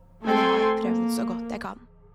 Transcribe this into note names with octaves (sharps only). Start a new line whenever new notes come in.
A3 C4 A4 G5 G#5 C6
A#3